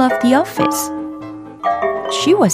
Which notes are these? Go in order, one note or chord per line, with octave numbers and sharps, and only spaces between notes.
G#4 C5 E5 G5
D#4 C#5 D6
D5 F5 G5 D6
G4 G#4 E5
C#5 C#6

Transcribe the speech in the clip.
of the office. She was